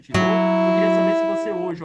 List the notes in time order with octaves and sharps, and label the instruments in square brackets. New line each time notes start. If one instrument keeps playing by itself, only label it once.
[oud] F#3 [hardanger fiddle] E4